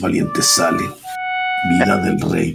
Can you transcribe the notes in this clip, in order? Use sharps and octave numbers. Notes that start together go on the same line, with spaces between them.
D5
F#5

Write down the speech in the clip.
valientes salen. Vida del rey